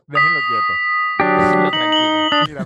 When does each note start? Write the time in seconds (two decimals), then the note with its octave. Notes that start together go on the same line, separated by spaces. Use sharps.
0.15 D#6 B6
1.20 F#3 D4 G4
1.73 D#4 F#7
1.92 F#7 G7
2.32 D4 D#6